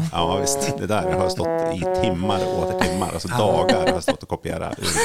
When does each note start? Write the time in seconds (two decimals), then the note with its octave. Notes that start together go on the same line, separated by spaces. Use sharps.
0.18 C#3
1.01 F#3
1.42 E3
1.82 F#3
2.23 F#3
3.46 F#3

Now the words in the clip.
hittar. Ja, visst. Det är där jag har stått i timmar och åter timmar. Alltså dagar har jag stått och kopierat ur